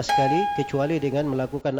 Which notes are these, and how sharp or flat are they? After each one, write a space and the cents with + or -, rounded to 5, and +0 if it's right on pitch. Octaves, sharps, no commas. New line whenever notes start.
G#5 -25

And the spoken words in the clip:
sekali kecuali dengan melakukan